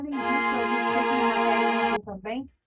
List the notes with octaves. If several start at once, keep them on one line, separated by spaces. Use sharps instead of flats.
A#3 F4 G#4 C6
C6
A#5
C6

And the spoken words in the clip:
Além disso, a gente fez uma matéria ontem também